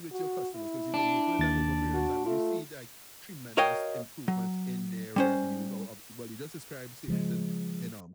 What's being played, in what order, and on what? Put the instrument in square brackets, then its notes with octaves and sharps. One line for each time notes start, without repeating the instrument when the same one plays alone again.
[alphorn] F#4
E4
[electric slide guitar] D4
[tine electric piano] D#2 A6
[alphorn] F#4
[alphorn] A3 [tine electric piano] F4
[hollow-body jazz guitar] F#4 A#4 C#5 D#5 F5 G5
F#3
G3 C#4 C5
[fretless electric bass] C#3 F3 G#3